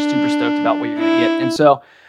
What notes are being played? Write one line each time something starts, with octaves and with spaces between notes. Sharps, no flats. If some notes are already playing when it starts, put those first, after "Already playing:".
Already playing: D4
E4